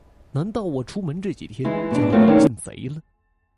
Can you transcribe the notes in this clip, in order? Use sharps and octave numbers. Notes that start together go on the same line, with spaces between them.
E3 G#3 E4
B2 D4
F3 F#3 A3 A#3 C4 F4
D#3 C#4 G#4 A#4 D5